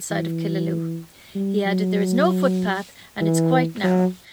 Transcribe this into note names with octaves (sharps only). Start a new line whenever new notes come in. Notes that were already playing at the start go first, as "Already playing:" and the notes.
E3
G3
F#3
E3
F#3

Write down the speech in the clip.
side of Killaloe. He added, There is no footpath and it's quite narrow.